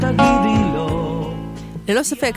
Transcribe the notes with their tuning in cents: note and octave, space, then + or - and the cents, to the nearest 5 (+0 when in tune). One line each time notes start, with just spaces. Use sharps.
C#4 +0 F5 +0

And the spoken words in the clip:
תגידי לא. ללא ספק,